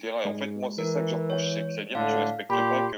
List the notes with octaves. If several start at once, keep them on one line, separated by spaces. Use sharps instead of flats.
G#2 G#3
E3 A#4
C#5
A2 D3 F5
A#2 G4 B5 C6